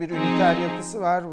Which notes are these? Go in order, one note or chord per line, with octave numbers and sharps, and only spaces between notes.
F3 C4 D#4 G#4